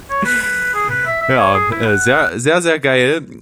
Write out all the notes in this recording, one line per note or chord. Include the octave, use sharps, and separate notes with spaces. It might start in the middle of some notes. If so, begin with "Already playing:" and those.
C#5
B4
B4
G#4
B4
E5
E5
C#5
G#4
E4
F#5